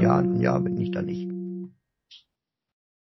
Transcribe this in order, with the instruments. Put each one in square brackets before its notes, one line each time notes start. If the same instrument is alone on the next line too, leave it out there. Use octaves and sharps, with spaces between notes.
[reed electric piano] F#3 F4